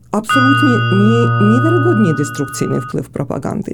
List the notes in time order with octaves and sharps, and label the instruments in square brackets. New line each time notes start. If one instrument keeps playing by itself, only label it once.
[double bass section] A#2 [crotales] D#6 F#6